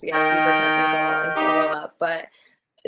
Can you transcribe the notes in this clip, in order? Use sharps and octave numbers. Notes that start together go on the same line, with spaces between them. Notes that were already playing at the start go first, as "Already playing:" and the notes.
D#3 A#4 D#5 G5
D#4 G4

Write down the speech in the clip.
to get super technical and follow up, but